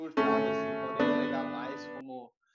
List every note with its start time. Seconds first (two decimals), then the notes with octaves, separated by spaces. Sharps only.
0.17 A3 C#4
0.99 B3 D4